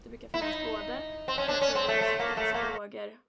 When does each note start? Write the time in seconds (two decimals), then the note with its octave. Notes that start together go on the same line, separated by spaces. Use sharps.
0.34 E4
0.42 D#4
1.28 C4
1.38 C#4
1.48 D4
1.61 C#4
1.75 C4
1.88 A3
2.01 A3
2.19 A#3
2.37 A3
2.54 A#3